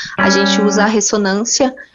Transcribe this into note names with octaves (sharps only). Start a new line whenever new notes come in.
G3 C#4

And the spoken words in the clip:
a gente usa a ressonância